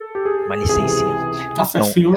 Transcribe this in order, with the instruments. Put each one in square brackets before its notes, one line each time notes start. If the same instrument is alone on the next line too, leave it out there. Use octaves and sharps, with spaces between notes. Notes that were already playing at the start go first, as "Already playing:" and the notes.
Already playing: [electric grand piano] A4
G4
G#4
A4
C#2 C3 E3 G#4